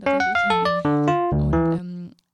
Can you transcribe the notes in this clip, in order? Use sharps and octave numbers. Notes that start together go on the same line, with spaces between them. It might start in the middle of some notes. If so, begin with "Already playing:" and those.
C#4
F#5
F5
A4
D5
D3
F4
D2
E3